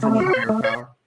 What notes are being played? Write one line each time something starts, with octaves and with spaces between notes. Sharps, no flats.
A3
F#4
C5
A3
C#5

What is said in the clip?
from a higher power.